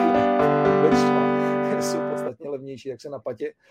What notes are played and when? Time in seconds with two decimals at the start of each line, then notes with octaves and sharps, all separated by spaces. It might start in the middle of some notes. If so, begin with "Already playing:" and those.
Already playing: G3 B3 F5
0.14 D4
0.39 D3
0.65 G3
0.91 B3